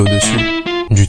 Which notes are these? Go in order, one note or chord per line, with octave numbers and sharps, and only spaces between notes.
D#5
A2
E4
F4